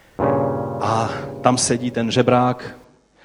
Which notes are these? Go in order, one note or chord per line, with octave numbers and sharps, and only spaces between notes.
G2 A#2 C#3 C#4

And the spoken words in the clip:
A tam sedí ten žebrák.